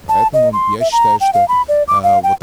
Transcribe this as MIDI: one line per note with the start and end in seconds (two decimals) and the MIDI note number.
0.09 0.27 81
0.34 0.49 75
0.53 0.74 84
0.81 0.88 76
0.92 1.16 82
1.21 1.30 79
1.33 1.47 77
1.48 1.62 83
1.69 1.83 74
1.88 1.98 86
2.03 2.19 77
2.24 2.34 79